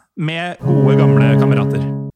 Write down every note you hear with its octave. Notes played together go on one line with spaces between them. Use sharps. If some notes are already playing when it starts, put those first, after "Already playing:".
C#3 G#3